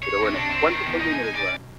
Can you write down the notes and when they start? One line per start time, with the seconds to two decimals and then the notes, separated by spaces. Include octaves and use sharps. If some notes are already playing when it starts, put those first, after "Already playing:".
0.03 C#5
0.22 C3
0.35 D4
0.50 C4
0.63 D#3
0.86 E2
1.00 D#4
1.12 G#5
1.35 D5